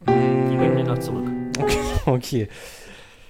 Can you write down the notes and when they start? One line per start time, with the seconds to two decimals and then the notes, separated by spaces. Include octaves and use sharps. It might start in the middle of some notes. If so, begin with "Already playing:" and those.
0.08 A#2 G4
0.59 C3 E3 G4
1.11 B2
1.62 B2 G#4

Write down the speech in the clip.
Mm. Die geben den nach zurück. Okay, okay.